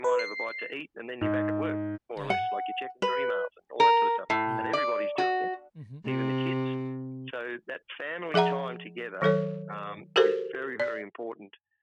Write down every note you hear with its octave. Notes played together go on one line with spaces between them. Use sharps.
B4
C7
G#2
F#5
B4
A#4
A2
D5
F#4
C3
F3 G#4 E5 F#5 A#5
D#3 F#3 A4 C#5
F#4 G4 A4 A#4 C5
D5